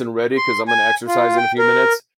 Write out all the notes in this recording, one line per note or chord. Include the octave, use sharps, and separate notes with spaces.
C6
G#5
F4
G5
A#4